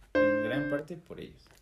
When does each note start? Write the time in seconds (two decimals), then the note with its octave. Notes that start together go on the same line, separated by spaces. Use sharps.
0.15 D4 C5
0.53 D4